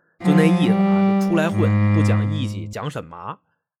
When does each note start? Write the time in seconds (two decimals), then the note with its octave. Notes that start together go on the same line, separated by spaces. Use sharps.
0.21 F3 F#3
0.65 G3
1.51 G#2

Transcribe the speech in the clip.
就那意思啊，就出来混，不讲义气，讲神麻。